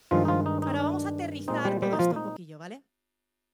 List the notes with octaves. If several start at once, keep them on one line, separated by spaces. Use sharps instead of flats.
G2 D#3 F3 G#3 F4
D#4
F3 F4
D#4
D#4
D4
A#2 G#3 C4 D#4
G3 G4
G3 G4
D#4
F3 F4
D#4